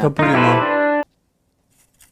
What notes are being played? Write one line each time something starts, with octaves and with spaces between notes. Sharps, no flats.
D#4 F4
E4 G4 A4 B4 C5
D4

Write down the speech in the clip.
kaputt gemacht.